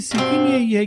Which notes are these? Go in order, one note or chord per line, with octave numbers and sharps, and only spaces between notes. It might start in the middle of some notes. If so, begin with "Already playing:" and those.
G2 B2 C4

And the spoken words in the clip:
सीकिंग यही है